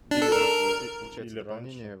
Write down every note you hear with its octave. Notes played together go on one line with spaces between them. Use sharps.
D4
A4
A#4